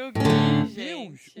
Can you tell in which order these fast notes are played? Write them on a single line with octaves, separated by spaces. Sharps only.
A2 C#4 D3 A3